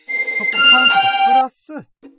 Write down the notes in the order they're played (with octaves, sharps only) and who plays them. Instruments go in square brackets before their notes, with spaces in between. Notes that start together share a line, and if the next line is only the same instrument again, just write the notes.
[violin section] C7
F6
G5